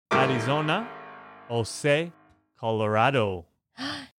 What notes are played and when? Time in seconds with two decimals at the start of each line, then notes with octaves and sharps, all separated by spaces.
0.11 G#1 G#2 G3 A3 A#4 D6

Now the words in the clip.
Arizona. O C. Colorado.